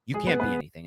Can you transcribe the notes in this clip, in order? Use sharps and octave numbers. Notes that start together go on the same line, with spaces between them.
G#3 G#4
B3 B4
B3 B4